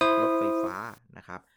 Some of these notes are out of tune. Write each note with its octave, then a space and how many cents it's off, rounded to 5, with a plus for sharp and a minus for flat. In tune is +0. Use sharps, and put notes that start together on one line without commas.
E4 +0 C5 +0 D#6 -15